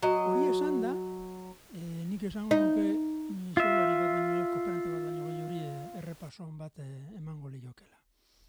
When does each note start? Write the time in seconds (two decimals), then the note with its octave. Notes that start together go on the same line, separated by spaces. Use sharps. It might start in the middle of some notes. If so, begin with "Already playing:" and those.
0.03 F#3 D#5
2.51 D#4
3.57 F4 E5